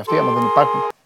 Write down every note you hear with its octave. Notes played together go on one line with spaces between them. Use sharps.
G4 A4 C6
G#4 A#4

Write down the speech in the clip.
αυτοί, άμα δεν υπάρχουν.